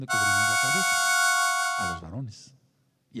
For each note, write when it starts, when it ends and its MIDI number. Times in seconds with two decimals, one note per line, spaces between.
0.11 1.93 77
0.11 1.93 78
0.11 1.93 85